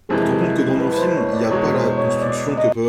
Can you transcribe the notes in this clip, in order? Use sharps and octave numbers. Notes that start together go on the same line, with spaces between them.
F#1 F2 C3 E3 G#3 G#4
B4
C5
C#5
D5
E2 B2 G#3 C#5
C5
C#5
D5
D#5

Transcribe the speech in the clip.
tu te rends compte que dans non-film, il n'y a pas la construction que peuvent